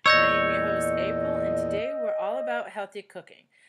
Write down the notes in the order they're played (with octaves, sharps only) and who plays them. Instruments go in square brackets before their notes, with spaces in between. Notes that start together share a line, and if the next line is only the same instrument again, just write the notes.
[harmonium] E2 A#2 [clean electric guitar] C#5 [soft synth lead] D#5 [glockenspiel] E6 G6 A#6